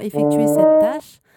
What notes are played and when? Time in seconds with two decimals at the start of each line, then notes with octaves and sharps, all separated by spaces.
0.14 D3
0.56 D#4